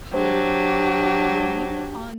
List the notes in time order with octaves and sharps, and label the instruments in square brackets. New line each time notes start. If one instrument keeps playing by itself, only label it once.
[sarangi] F#3 [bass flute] D4 [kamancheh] G4 [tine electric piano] C5